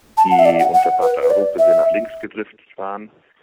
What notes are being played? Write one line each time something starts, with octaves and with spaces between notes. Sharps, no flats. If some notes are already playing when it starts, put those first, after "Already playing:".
A5
F#5
E5
D5
F#5
F#5
B4
B4
D5
E5